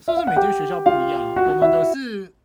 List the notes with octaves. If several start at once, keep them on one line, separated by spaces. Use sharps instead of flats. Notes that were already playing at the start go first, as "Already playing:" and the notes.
E5
F5
F#5
G4 G5
F4 F5
F#4 F#5
E4 E5